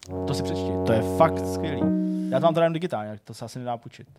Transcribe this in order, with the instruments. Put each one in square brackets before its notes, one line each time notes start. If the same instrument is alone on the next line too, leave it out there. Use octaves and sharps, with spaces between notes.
[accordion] F#2
[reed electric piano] F#3 D#4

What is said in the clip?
to si přečti, to je fakt skvělý. Já to mám teda jen digitálně, to se asi nedá půjčit.